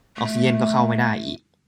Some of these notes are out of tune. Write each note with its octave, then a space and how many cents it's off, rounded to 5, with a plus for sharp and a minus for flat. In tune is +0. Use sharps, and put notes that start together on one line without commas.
A3 -15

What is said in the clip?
ออกซิเจนก็เข้าไม่ได้อีก